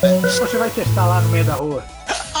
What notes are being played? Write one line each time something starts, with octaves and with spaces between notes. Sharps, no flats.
F#3
B4
A2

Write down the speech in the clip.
né? Você vai testar lá no meio da rua.